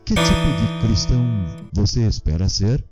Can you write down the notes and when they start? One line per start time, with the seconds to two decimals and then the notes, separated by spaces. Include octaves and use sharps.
0.17 E3 D4 D#4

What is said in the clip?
Que tipo de cristão você espera ser?